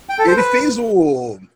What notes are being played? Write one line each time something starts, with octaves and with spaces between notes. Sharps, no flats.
G5
A4
C5
B4